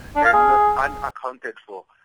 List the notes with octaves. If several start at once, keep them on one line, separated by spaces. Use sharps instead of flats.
D4
F5
G#4